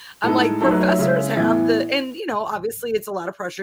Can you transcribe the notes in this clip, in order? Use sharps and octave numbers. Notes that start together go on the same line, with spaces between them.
A2 G#3 D#4 A4
F#3 A3 D#4 A4
B4
C#5
E5
C#3 G#3 C#4 E4
A2 E3 B3 E4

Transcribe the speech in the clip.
I'm like, professors have the, and you know, obviously it's a lot of pressure.